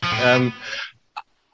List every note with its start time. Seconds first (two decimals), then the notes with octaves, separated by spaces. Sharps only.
0.04 F3
0.12 A2
0.20 B3